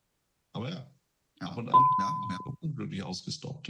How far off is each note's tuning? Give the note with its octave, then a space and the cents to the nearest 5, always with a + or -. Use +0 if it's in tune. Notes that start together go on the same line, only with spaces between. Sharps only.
B5 +40